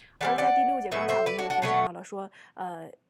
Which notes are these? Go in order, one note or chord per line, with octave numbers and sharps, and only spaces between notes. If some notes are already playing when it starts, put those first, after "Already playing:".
E3 G3 C4 D5 F#5
D5 F#5
A2 F#3 B3 E5
C5 E5
B4 D5
D4 F#4
D4 F#4
B2 F#3 A3 D4 F#4